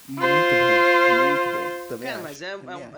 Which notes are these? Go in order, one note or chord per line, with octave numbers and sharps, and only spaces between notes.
F4 C5